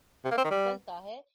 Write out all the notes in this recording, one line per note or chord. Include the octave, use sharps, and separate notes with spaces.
C3
A#3
C4
D#3
G3